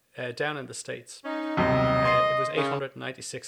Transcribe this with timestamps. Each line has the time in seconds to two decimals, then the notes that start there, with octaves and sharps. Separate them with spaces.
1.25 C#4 D#4
1.57 D#1 B1 C3 D#5
2.05 C6 C7
2.56 C#3